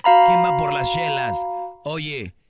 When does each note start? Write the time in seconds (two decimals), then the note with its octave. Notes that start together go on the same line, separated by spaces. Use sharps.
0.04 F#4 F5 A#5 B5